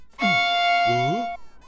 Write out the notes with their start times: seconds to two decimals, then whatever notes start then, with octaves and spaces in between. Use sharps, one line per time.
0.20 F5 C#6